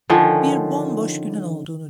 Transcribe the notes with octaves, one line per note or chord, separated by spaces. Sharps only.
D3 D#3 F3 C#4